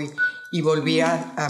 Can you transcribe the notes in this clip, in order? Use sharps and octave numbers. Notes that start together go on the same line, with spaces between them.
F#6
C4
B3